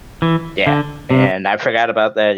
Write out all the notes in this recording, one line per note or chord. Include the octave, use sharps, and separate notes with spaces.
E3
D3
C3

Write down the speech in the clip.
Yeah, and I forgot about that.